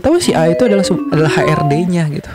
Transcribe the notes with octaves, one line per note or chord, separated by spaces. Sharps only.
B3
D#5
B4
C5
D4
C#4
E4
F#4
C6
F5
A3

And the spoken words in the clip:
tahu si A itu adalah adalah HRD-nya gitu.